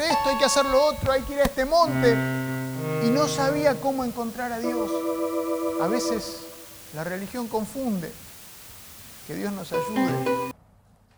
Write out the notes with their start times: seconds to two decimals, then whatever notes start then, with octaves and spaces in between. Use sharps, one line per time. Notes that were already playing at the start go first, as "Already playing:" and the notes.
0.10 C#5 A5
1.84 C3
2.77 D#3
4.64 E4 B4 D5
9.74 B4
9.96 C4
10.08 C3
10.26 B4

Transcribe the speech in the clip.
esto, hay que hacer lo otro, hay que ir a este monte, y no sabía cómo encontrar a Dios. A veces la religión confunde. Que Dios nos ayude